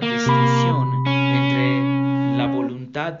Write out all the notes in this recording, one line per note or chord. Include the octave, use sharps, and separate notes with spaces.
A#3
C3 B5
C#4